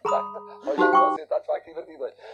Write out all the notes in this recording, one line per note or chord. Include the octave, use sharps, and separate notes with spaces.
G#4 A#5 B5 D#6
D#4 F#4 G4 C5 F5
G5 C#6 D6